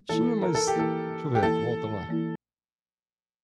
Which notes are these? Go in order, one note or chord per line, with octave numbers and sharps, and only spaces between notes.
E3 A#3 E4 A4
A#4
A4
G4
E3 A#3 E4 A4
G4
E3 A#3 E4 A4
E3 A#3 E4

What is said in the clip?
tinha, mas. Deixa eu ver, volta lá.